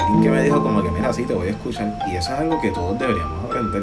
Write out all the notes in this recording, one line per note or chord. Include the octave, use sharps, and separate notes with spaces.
E3 A3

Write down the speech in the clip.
Alguien que me dijo como que, mira, sí, te voy a escuchar. Y eso es algo que todos deberíamos aprender.